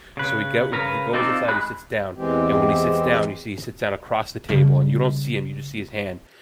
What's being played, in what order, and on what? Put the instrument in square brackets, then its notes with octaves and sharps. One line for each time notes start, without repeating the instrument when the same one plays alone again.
[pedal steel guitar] C#3 B4
C#3 A#4 B4 A#5
C4 D#4 F4 A4 D5
G#3 B5 F#6
[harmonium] E2 E3 G#3 C4 G4
[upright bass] C#3 G3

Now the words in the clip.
So he go he goes inside, he sits down, and when he sits down, you see he sits down across the table, and you don't see him, you just see his hand.